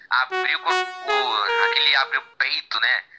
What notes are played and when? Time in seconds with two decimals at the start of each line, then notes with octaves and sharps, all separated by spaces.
0.32 F#4
0.69 F#4
1.08 G#4
1.48 A#4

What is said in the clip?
abrir o, o aquele abre o peito, né?